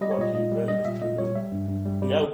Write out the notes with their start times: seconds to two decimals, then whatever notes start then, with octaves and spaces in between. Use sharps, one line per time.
0.01 G3 D#5
0.11 C#5
0.18 A#2 D#5
0.35 A#2 D#5
0.52 G3
0.68 G3 D#5
0.85 A#2 E5
1.01 A#2 D#5
1.18 G3 C#5
1.35 G3 E5
1.52 G2
1.68 G2
1.85 G3
2.02 G3